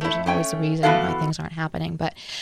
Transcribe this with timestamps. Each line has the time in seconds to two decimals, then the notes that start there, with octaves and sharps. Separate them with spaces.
0.01 A3 E4
0.26 A3 C#4 G5
0.83 E3 B3 E4 F#4 A4 F5